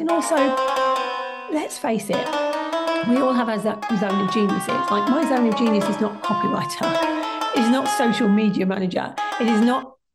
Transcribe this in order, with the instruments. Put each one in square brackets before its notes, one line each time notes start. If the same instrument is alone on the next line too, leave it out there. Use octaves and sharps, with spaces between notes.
[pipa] G#3
A#3
C4
C4
C#4
C4
B3
B3
D#4
D4
D#4
E4
E4
F#4
G#4
G4
F#4
F#4
G4
F4
F4
E4
D#4
D4
C#4
D4
E4
D#4
F4
E4
E4
D#4
A4
A4
G#4
G#4
G#4
G4
G#4
G#4